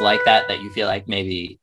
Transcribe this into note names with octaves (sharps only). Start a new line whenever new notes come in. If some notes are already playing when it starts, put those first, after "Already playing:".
Already playing: B4